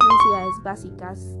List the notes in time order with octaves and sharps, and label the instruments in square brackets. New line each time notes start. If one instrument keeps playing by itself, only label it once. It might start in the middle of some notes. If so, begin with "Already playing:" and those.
[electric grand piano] D#6
C6
C#6